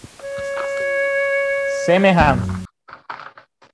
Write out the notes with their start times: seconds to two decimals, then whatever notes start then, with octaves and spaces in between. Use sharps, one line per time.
0.23 C#5
2.20 F#2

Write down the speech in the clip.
Semejanza.